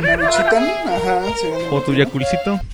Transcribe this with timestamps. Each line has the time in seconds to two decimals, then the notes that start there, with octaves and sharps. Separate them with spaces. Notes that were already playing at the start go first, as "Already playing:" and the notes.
0.22 F4 E5
0.55 G#4
0.89 A#4
1.22 A#4
1.55 C5
2.20 C#5 F5